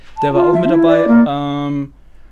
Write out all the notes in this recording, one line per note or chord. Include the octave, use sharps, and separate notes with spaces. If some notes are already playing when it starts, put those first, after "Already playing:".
A5
F4
E5
E4
D5
A#3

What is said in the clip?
der war auch Mhm. mit dabei. Ähm,